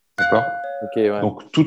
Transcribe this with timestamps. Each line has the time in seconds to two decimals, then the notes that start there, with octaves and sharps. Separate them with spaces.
0.18 F5 F#6
0.64 C#5